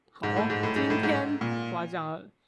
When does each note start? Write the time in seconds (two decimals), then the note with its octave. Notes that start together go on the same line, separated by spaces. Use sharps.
0.23 G#2
0.36 A2
0.50 G#2
0.63 A2
0.76 G#2
0.90 A2
1.03 G#2
1.41 A#2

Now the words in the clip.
好，今天我要讲了。